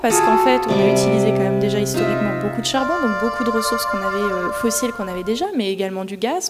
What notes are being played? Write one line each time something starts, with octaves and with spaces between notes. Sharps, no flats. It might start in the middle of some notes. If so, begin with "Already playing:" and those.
F4 F#4 G#4 A4
C3 G3 D6
D#4 F4 E5
D5 F5 C6 F6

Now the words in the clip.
Parce qu'en fait, on a utilisé quand même déjà historiquement beaucoup de charbon, donc beaucoup de ressources qu'on avait fossiles qu'on avait déjà, mais également du gaz.